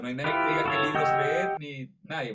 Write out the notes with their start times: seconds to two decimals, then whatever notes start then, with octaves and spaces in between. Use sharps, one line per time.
0.24 E4 F4 G4 B4
0.65 F#4 A4 C#5
0.95 G4 D#5 F#5 G5 E6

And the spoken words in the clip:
No hay nadie que diga qué libros leer, ni nadie.